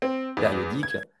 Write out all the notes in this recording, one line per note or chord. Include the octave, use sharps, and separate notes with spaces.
C4
E2
G#6